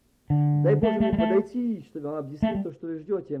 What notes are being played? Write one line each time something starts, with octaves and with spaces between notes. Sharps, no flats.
D3
A3
A3
G3
A3
A3
G3